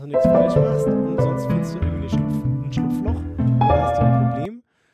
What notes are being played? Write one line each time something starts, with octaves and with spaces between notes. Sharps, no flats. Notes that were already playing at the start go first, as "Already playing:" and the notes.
C5 E5
F3 G#3 B3
B4 D5
D3 A4 C5
G#3 C4
C3 B4 D5
E3 G#3
E2
D3 A3 D4
C3
E3 B3 D4
E2
B2 A3 C4
G#5
E2 D5 F5
B2 A3 C4